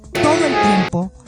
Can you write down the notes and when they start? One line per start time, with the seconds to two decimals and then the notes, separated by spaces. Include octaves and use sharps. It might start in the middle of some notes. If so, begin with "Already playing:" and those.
0.15 A2 F#3 A3 F4
0.53 G#2 G#4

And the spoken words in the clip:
Todo el tiempo,